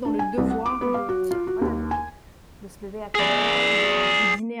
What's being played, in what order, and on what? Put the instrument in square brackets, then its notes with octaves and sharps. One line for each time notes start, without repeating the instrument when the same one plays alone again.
[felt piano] D4
G#5
C2
F#5
D6
B3
F5
F#4
F4
F#4
D#2
G#5
[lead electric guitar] G#4 D5